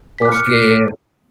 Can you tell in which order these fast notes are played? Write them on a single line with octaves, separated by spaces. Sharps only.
B6 D6 F#6 F6 C#7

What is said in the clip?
porque